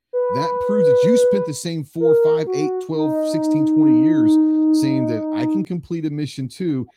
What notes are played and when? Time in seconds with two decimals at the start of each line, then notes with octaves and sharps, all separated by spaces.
0.13 B4
2.00 A#4
2.47 F#4
2.94 D#4